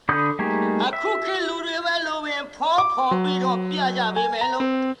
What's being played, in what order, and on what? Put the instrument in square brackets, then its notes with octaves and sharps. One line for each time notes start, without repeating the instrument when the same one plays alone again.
[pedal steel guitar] D3 A4 B5 D#6 G6
G3 A3 A#3 D#4 G#4
E5
[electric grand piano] D6
F#3
G#5
A#5
C4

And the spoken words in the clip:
အခုခေတ်လူတွေပဲလိုပင်ဖောဖောပြီးတော့ပြကြပေမယ်လို့